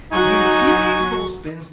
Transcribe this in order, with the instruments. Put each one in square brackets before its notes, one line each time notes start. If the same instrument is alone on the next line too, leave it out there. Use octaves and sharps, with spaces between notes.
[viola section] F#3 F#4 [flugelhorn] D#4 [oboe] G#5 [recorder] C#6